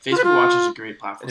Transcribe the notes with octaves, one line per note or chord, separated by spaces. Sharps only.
F4
B4
F4